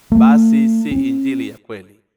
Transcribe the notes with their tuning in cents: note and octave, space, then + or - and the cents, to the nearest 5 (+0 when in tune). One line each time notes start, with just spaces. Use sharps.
A3 +40
C#4 -40